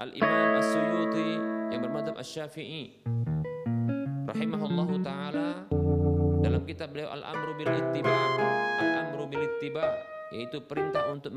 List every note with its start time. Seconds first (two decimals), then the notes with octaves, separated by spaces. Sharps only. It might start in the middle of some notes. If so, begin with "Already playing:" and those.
0.22 A3 E4 C#5 D#5
3.06 A#2
3.27 D#2
3.45 B4
3.66 A#2
3.89 C#4
4.06 C#3
4.35 A3
4.53 G#3
4.70 F3
4.89 F#3
5.07 F#3
5.34 D4
5.71 F2 D3
7.34 B4 D5
7.66 C3 E3
8.04 C3 F4 G#4 C6
8.38 G#3 A#3 G#5
8.81 E3
9.35 A#4
9.83 D#5
10.77 G4
10.95 D5